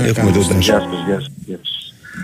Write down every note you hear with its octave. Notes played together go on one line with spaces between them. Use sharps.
F2 F3 B3
C#4